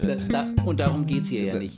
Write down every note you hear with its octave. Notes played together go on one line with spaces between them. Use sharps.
G3
A#3
G2
D#3
G3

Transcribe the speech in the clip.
Da, da, und darum geht es hier ja nicht.